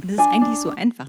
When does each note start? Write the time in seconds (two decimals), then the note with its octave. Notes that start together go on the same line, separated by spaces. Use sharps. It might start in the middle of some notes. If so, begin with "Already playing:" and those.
0.18 D4 G#5
0.41 D4